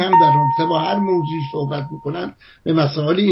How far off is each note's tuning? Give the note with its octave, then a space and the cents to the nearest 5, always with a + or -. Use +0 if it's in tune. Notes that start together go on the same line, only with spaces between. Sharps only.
A#5 -20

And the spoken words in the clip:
هم در رابطه با هر موضوعی صحبت می‌کنن به مسائل